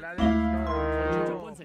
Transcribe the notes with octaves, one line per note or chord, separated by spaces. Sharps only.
D2 G#3 A3 E4 F5 D6 G7
D#3 C6
F3